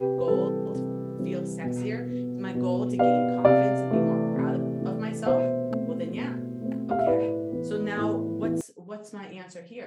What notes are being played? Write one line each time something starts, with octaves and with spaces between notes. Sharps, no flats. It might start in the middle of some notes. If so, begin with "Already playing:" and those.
Already playing: C3 G4 B4
B4
E3 G3 C4 A4
C3
E3 G3 C4
B2
B3
B2
B3 D5 F5
C3 D5 F5
E3 A3
C3
E3 A3
B2 C5 E5
A3 C4
B2
A3 C4
F5
E5
A2 B4 D5
E3 B3
A2
E3 B3